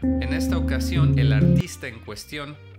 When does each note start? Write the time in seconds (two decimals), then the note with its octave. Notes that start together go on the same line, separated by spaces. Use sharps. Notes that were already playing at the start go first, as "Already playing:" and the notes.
0.02 D#2 C4
0.49 D#2
0.96 C#3
1.41 F3